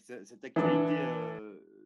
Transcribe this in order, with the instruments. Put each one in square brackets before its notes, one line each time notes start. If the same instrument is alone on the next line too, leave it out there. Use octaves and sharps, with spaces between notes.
[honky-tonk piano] E3 D4